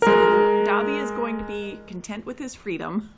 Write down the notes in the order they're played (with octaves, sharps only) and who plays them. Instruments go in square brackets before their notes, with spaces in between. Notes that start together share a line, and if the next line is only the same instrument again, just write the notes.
[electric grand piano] G#3 A#4